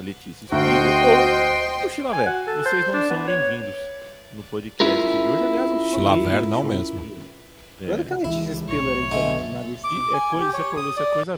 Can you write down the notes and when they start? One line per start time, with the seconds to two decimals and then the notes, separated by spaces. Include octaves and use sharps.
0.52 D2 F#4 C5 D#5 G5 C6
2.13 G#5
2.26 F#4
2.47 A4
2.66 C5
2.93 D4
3.10 B3
3.27 C#5
4.80 C#4 E4 F4 G#4 A#4
8.24 C#2 E3 G#3 E4
8.68 B1 F#2 A2 C#5
9.11 D3 G#3 A3
9.84 D6
10.14 G#5
10.40 G4
10.54 C#5
10.77 D#6
10.97 D5